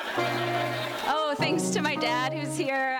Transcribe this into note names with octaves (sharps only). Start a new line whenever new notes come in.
B2 D4 F4 A#6 C7 D7
A4
C3 D#3 F#3
C#3 D#4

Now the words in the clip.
oh, thanks to my dad who's here.